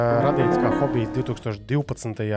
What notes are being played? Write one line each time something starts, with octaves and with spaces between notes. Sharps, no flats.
C#3
F3
D#3
F3
B3
C#4
D#4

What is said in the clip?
radīts kā hobijs 2012.